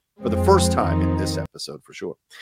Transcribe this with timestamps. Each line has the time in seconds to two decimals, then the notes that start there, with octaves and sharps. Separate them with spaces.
0.22 F2 F3 G#3 C4
0.79 F2 D#3 C4 D#4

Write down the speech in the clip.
for the first time in this episode for sure.